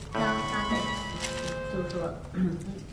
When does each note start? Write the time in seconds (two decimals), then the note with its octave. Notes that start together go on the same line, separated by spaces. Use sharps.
0.15 A2 D3 D4 B5 C#6 G6
0.69 A#2 G#3
1.19 C5